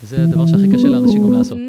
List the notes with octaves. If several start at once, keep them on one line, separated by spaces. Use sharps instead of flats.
E3
E3
G3
B3
C#4
B3
A#3
G#3
B3